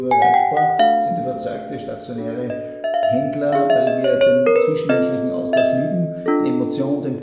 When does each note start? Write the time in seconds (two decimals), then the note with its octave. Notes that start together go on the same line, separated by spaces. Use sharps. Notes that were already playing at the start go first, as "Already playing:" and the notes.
Already playing: G4
0.11 G#5
0.22 F#5
0.34 G5
0.57 F#5
0.79 A3 D4 F#4 A4 F5
2.16 D4 F#4 A4
2.50 D#5
2.84 E5
2.94 F5
3.03 E5
3.52 C#4 E4 G#4 F5
3.70 E5
3.87 D#5
4.04 C#5
4.21 C#5
4.47 A#4
4.56 B4
4.89 C4 F4 A4 D#5
5.53 E5
5.57 D#5
6.26 D4 F4 A4